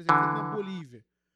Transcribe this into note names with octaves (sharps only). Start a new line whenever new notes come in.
D3 E3